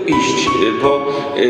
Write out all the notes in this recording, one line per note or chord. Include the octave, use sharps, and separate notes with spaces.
B5
C#6
C#6